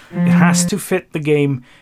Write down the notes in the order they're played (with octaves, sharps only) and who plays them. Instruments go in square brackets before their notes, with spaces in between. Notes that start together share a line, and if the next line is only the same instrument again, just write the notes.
[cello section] F3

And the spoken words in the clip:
It has to fit the game